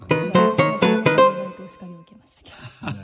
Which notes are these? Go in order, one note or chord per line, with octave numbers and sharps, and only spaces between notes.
D#3 B4
F#3 A3 C5
D#3 C#5
F#3 A3 B4
D#3 B4
C5